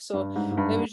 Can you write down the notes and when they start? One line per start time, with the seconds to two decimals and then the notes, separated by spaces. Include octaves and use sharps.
0.13 G2
0.36 G#2
0.51 G#2
0.57 G2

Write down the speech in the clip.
So it was